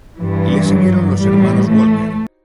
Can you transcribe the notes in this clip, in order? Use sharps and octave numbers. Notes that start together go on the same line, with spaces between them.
G2 E3
F#3
A2 E3 G3
A3